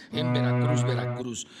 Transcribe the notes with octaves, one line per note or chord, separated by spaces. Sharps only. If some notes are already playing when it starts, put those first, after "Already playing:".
B2